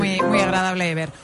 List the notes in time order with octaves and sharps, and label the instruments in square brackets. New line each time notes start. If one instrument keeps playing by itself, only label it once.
[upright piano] C3 F3 C4 F4 [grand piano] C5 C6
[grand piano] D5 D6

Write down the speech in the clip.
muy muy agradable de ver.